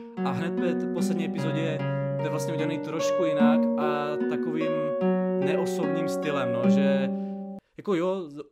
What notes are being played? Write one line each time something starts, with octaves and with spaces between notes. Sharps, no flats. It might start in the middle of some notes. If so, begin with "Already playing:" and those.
Already playing: A#3
F#3
B3
G3
C#3
C#3
A#4
D4
C#5
A#3
F#4
B3
C#5
F#3
G4
C#4
C#5
G3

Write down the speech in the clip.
A hned po poslední epizodě to je vlastně udělaný trošku jinak a takovým neosobním stylem, no, že jako jo,